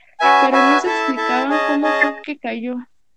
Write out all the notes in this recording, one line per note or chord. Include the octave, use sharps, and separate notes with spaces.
C#4 F#4 B4 E5 G#5
C#4 F#4 B4 E5 G#5
E4 A4 E5 A5
E4 A4 E5 A5
C#4 G#4 D#5 A5
C#4 G#4 D#5 A5